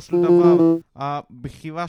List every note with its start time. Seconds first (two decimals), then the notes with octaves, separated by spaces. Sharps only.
0.13 F3
0.28 F3
0.44 F3
0.59 E3